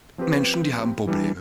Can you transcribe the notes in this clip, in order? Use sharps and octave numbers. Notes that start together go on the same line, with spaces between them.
F3 C4 G4 B4
E3 G3 D4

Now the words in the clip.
Menschen, die haben Probleme